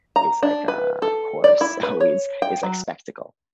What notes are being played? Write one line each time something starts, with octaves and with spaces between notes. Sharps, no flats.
A#5
D4
B4
A4
D5
E4
B4
C#5
G5
F#3